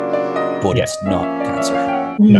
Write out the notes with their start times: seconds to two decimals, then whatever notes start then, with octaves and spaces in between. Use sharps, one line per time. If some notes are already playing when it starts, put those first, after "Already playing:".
Already playing: C#3 F#3 A#3 D4 F4 D5
0.13 D5
0.36 D#5
1.06 F3 A#3 C#4 E5
1.23 E5
1.40 D5
1.57 E5
1.75 F5
1.88 G5
1.93 F#5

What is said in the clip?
but Yeah. it's not cancer. No.